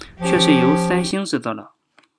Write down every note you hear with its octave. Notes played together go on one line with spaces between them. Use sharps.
F3 C#4 G4